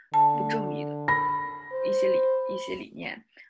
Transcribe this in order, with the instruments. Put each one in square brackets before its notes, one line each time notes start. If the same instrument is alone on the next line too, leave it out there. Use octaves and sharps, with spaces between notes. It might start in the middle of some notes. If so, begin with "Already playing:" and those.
[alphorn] D3 [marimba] A5
[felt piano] B5 A#6
[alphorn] C5